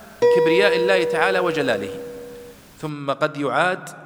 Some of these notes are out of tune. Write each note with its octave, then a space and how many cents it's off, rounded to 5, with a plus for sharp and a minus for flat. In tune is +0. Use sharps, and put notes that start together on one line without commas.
B4 -40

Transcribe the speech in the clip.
كبرياء الله تعالى وجلاله ثم قد يعاد